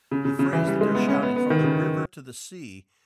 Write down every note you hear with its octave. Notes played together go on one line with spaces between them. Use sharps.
C#3
C#3
C#3
E3
G3
G#3
B3
C#4
B3
B3
D#3
C#3